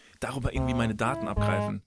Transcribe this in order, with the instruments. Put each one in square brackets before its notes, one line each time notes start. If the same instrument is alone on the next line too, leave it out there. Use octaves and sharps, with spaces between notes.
[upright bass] D2 [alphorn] C3
[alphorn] E4
[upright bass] G#2 [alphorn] G#3